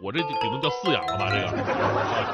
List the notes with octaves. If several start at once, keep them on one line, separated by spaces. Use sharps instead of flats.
A4 C5 A5
C5 A5
A#4 A#5
C5
B4 B5
F#5
C5 F#5 C6
F#5
E5 E6
F#5
F5 F6
D#5